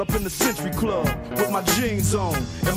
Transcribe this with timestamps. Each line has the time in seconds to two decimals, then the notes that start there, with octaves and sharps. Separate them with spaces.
0.21 D3
0.39 C#3
0.58 D3
0.76 A#2
0.87 B2
0.99 A#2
1.31 B2
1.67 G#2
1.85 G#2
2.04 G2
2.21 F2
2.40 E2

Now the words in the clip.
up in the Century Club with my jeans on and